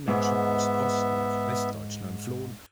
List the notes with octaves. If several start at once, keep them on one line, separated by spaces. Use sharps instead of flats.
G#2 B3 E5